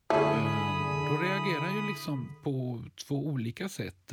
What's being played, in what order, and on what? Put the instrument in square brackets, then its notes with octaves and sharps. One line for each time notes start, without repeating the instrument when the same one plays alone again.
[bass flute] D3 [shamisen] A3 [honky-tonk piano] E4 G#4 [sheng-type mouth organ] B5 D#6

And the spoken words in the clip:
Eh, då reagerar han ju liksom på två olika sätt.